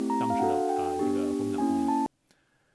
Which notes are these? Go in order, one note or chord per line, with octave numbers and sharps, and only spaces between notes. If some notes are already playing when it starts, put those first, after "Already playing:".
Already playing: A3 C4 E4 G4
A#5
F5
D4 F#4 A4 F#5
G5
B3 D4 G4
A#3 C#4 E4 G#5
A5